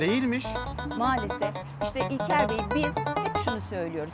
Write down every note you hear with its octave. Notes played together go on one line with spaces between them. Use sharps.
A2 D4
A2
A1 A3
B3
D2 C#4
B3
D4
B3
D2 C#4
B3
D4
B3
C#3 G#3
F#3
C#3
E1 G#3
C#3 F#3
E3 G#3
F#3
D2 G#3
B3
D2 G#4
B4
E3
B4
C#3 A4
D4
E3 G#4
A4
F#2 G#4
B3
F#2
C#4